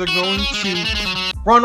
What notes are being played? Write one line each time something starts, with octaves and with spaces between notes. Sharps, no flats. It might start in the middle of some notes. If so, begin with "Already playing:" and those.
F#4
C4
C#4
G#3
G3
G#3
A3
G#3
F#3
F#3